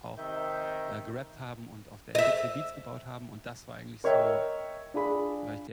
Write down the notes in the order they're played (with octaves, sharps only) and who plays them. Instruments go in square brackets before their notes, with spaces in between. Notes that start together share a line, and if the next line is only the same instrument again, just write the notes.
[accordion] C3 E5 G6 [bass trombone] D#3
[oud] D#5 E5
[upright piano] A#4 C#5 D#5 E5 G5
D4 F4 G#4 B5